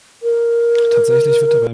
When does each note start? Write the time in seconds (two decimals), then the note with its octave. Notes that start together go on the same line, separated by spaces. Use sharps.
0.23 A#4